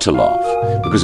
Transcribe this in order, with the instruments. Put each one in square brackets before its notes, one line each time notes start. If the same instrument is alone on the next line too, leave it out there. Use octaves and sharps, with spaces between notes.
[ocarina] A#3 [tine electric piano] F#4 F5
[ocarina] F4
[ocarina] A#4 [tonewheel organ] G#5 D#6
[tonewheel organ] G#2 B2
[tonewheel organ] D3 E3 [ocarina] D4 [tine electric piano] D6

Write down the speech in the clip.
to laugh. Because